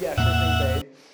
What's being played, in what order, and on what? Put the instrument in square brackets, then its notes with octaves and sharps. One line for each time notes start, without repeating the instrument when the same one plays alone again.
[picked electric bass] E2 A2 A#3 [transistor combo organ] E5 F#5